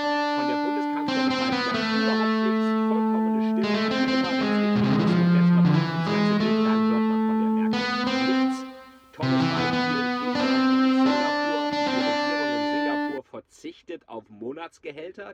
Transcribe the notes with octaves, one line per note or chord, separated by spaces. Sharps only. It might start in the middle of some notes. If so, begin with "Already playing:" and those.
Already playing: D4
C4
C4
B3
A3
G#3
A3
C4
C4
C4
G#3
B2
C3
D3
E3
F3
D3
E3
G#3
A3
B3
C4
C3
E3
B3
B3
D4
C4
D4
D4
C4
D4